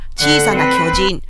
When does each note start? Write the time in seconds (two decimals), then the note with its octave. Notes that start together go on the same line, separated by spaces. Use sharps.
0.19 D3 F#5
0.52 C4 B4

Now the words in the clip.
ชิซานะเคียวจิน